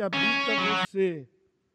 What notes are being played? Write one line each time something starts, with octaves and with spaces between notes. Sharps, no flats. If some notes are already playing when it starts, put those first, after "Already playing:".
C#4
F#3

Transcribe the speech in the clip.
habita você